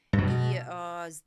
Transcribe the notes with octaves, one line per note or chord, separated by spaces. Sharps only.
G2
F#3
B2